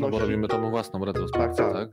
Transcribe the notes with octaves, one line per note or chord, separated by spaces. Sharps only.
D2 A#2 A#4 F#6
F#4 A#4 G5 D#6 A#6
D2 B2 G#4 D#6
E2 F4 D#5 F#5 C#6
E4 F#4 G#4 A#4 D5